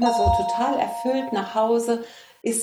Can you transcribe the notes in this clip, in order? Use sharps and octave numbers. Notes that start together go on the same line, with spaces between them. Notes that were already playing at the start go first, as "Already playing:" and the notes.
F5 A#5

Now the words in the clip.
man so total erfüllt nach Hause, ist